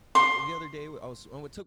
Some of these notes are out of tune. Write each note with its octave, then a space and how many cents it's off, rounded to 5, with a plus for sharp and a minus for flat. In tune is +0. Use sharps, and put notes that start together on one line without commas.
C6 +10